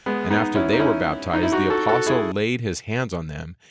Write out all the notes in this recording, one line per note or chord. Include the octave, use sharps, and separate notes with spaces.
G#3 B3
B3 D#4
C#4 E4
D#4
C#4 E4
D#4
E4
D#4 F#4
F#4 A4
F#4 A4
E4 G#4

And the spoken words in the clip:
And after they were baptized, the apostle laid his hands on them